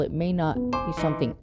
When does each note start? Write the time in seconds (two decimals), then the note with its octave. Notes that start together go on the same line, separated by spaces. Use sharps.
0.55 B3
0.73 C5 G#5 C6 D6
0.97 E3 D#4